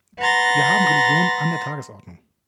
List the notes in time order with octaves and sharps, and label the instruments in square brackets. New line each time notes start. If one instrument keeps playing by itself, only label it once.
[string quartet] B4 F#5 A#5 C6 A6 A#6